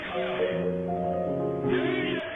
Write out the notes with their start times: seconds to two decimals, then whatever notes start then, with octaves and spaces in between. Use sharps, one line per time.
0.14 F#3 C5 D#5
0.39 A#4 C#5
0.51 F2
0.63 A#4 C#5
0.88 F#3 F5
0.96 D#5
1.03 C#5 F5
1.13 C5 D#5
1.27 C#3
1.39 F4 G#4
1.63 C3 G#4
1.71 F#4
1.77 F4
1.84 D#4 F#4
2.00 F#3 F4